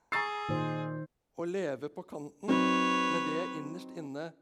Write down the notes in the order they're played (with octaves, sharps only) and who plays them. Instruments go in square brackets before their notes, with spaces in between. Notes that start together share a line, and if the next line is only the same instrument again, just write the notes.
[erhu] G#4 [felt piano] A#5 C#6 E6 [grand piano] A6 C7
[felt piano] A#2 [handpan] D#3 D#4 C5
[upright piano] F#3 C4 D#4 [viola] B4 C#5